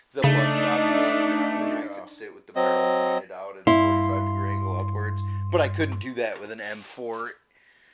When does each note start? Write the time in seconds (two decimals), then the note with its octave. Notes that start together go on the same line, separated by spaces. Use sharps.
0.24 C#3 A3 D4 D#4
2.56 F#3 C4 D#5
3.67 G2 E4 F5 C6